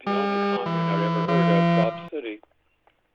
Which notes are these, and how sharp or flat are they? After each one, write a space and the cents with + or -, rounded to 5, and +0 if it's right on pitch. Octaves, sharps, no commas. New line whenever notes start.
G3 +40
E3 +25
F3 -45